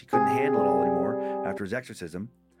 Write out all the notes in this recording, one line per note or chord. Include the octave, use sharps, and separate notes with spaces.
C3 G#4
G3